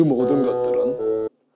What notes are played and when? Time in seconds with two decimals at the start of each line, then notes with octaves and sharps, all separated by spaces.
0.19 B2
0.99 A2